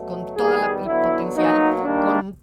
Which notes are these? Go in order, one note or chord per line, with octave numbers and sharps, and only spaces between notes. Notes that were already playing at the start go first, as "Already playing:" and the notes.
Already playing: B2 F#3 A3
D#3 G3 B3 G#4
D3 F#3 B3 E4
B2 F#3 A#3 D#4
D#3 G3 A#3 D4